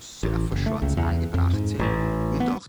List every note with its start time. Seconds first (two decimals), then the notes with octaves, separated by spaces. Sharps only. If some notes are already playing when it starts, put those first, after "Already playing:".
0.23 A1
0.52 F#1
0.66 A3
0.82 C#2
0.97 E2
1.34 F2
1.53 G#2
1.79 A1
2.40 B3